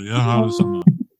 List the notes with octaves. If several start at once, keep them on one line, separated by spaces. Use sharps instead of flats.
G4
A3 F4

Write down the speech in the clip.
Jag har det så nu.